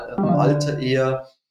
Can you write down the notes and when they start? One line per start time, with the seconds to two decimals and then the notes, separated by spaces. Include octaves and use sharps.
0.18 G3
0.23 D#3
0.29 F3
0.34 D3